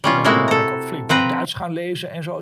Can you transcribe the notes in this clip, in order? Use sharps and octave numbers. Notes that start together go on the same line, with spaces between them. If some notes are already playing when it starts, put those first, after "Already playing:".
G3 C#4 F4
A2 C3 G#3 A#3 E4 F#4
A4 A#5
F3 C4 B4 A#5